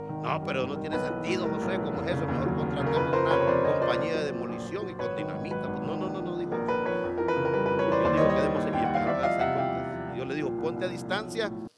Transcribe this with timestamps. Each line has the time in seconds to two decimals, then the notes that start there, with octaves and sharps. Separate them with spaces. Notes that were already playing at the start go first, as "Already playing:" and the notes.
Already playing: G#1 A#4
0.09 D#3
0.26 F#2
0.43 G3
0.60 G#1
0.76 D#3
0.93 B1 B4
1.10 E3
1.27 A2
1.43 G3 A#4
1.62 B1
1.78 E3
1.94 F1
2.11 C#3
2.28 D#2
2.46 F#3
2.62 F1
2.80 C#3
2.86 A#4
2.96 F2 B4
3.13 F3 A#4 C5
3.31 C3 B4 C#5
3.41 C#5
3.47 F2 C5 D5
3.64 F2 C#5 D#5
3.81 F3 C5 D5
3.99 A#1
4.15 F#3
4.31 A#2
4.49 A#1
4.66 A#1
4.82 F#3
4.99 G#1 B4 C#5
5.17 D#3
5.33 G#2
5.51 F#3 B4
5.67 G#1
5.85 D#3
6.01 A#1
6.18 F3
6.36 A#2
6.52 A#1 A#4
6.68 A#1 B4
6.85 F3 B4 C#5
7.04 F2
7.18 E3 A#4
7.28 B4
7.36 C#3
7.45 A#4
7.54 G3 B4
7.66 B4
7.71 F2
7.79 B4 C#5
7.88 E3 C5 D5
8.05 D#2 C5 D5
8.17 C#5 D#5
8.21 G3
8.29 C#5 D#5
8.39 D#3
8.55 D#2
8.73 D#2 G5
8.84 F#5
8.89 G3
8.94 F5
9.06 E2 D5 E5
9.23 F3 D#5 F5
9.39 C3 E5 F#5
9.56 E2 F5 G5
9.74 E2
9.91 F3
10.08 C2
10.25 F3
10.41 A#2
10.58 C2
10.76 C2
10.93 F3
11.09 B1
11.26 F3
11.43 A2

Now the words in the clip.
no, pero no tiene sentido, Josué, ¿cómo es eso? Mejor contratemos una compañía de demolición y con dinamita. No, no, no, no, dijo Josué. Dios dijo que demos y empezaron a dar seis vueltas. Y Dios le dijo, ponte a distancia